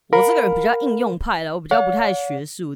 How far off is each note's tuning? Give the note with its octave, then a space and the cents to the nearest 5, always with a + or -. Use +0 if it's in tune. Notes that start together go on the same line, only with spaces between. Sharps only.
A#4 +0 F5 +35 B5 +5
C#5 +40 F#5 -45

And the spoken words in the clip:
我这个人比较应用派的，我比较不太学术。